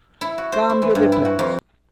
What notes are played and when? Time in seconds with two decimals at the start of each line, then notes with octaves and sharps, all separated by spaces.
0.21 E4
0.38 F#4
0.52 C5
0.69 E4
0.82 E3
0.95 G2
1.12 E4
1.25 F#4
1.39 F2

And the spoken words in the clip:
Cambio de planes.